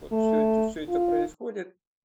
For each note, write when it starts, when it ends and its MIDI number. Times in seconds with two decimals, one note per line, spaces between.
0.12 0.67 57
0.89 1.23 65